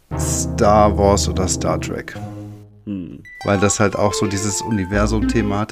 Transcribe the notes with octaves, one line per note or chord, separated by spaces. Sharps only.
D#2 C3 D#3 E3
G#2
B6
G5
C#6
C6
A4
F4
A5
G6
A#1
C4
G#4